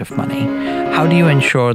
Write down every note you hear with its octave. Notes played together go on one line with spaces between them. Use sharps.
C#3
C#4
G#3
F4
C#3
C#4
G#3